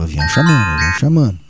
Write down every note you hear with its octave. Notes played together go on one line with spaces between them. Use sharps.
A5 G6 A#6
D#6 F6 G6 G#6
C6 F6 A6 D#7 E7
D#7
G6 G#6 A#6 B6 C#7 D#7